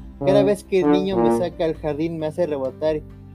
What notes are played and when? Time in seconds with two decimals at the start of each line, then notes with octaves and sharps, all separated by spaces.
0.21 C#3
0.82 D3
1.13 A#2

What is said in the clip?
Cada vez que el niño me saca al jardín me hace rebotar